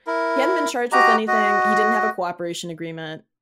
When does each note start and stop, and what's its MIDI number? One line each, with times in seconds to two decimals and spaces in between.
0.07 0.68 64
0.07 0.68 70
0.92 1.16 66
0.92 1.16 67
0.92 1.16 75
0.92 1.16 82
1.28 2.10 66
1.28 2.10 75